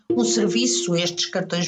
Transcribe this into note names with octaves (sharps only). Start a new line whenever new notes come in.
F4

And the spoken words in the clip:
um serviço, estes cartões